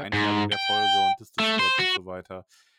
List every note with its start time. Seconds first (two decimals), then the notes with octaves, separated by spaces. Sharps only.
0.13 G#2
0.53 G5
1.39 A3
1.60 C5
1.79 F#4